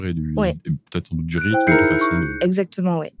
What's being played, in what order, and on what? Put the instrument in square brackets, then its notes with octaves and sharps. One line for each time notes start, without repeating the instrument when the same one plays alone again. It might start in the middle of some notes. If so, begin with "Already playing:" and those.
[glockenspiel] F#6 D7
[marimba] E4 C5 G5
[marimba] D#4 G#4 [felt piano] E4 A#4 [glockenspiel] G6 C7 C#7
[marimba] C#6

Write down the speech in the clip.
Et, du, et peut-être du rythme ou de la façon de. Exactement, oui.